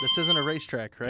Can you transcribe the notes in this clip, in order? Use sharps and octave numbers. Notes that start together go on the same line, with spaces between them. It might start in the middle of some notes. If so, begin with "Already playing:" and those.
Already playing: C6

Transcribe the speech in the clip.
This isn't a racetrack, right?